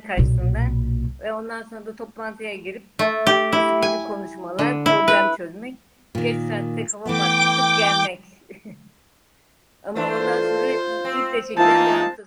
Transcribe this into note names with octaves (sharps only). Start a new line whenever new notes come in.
B1 A#2
A3
G4
E4
G#5
D3
E4
B4
A#2 D#3
E3 A3 B3 G5 D6
E3 A3 D4 F4 C5
C4
E3 A#3 C4 D#4 F4 A5